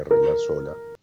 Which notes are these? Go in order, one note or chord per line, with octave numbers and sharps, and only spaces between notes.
A#4